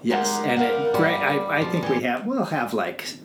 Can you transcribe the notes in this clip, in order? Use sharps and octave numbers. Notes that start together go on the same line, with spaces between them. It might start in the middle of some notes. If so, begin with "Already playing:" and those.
G#3 D#4 G4 A#4 F#5
G3 A#4 F5 F#5
G3
F3
E3 G4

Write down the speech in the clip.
Yes, and it great. I, I think we have we'll have like